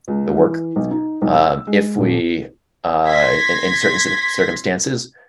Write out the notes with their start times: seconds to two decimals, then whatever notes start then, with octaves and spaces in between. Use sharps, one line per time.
0.08 C#2
0.39 E3
0.76 B1
0.91 D#4
1.22 B1
1.34 E6
1.67 G#3
1.98 D#1
3.08 C6 G#6 A#6 B6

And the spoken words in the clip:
the work. Um, if we uh, in, in, certain circumstances,